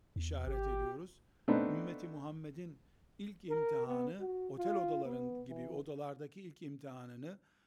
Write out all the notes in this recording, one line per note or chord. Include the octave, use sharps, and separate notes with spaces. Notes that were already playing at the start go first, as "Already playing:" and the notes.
E2
G#1 G4
A3 B3 C4 D4 D#4 B4
A#4
B3
F#4
F4
B3
E3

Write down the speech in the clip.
işaret ediyoruz. Ümmeti Muhammed'in ilk imtihanı, otel odaların gibi odalardaki ilk imtihanını